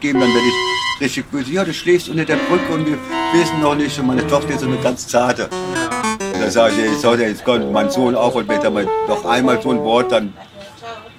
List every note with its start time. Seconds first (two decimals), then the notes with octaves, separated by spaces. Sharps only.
0.15 F#4 B5 C6
2.29 C4 C#4 D#4 F4 D5
2.67 C4
3.09 E4 F#5 A#5 C6
3.71 D3
4.12 E2 D3 D#3
4.61 C3 A3
5.51 F#3
5.75 E4
5.91 B3
6.03 A3
6.20 G3
6.33 F#2
6.56 F#2
6.70 D4
6.87 D3
7.03 A2
7.54 C#2
7.74 C#4
7.93 F#3
8.12 C3
8.49 D4
8.65 D#2
8.86 A4
9.08 G#4
9.24 F2
9.44 A3
9.65 D3
10.00 F#4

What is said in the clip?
geben, dann werde ich richtig böse. Ja, du schläfst unter der Brücke und wir wissen noch nicht. Und meine Tochter ist so eine ganz zarte. Ja. Und da sage ich, ey, sorry, jetzt kommt mein Sohn auf und wenn ich mal noch einmal so ein Wort, dann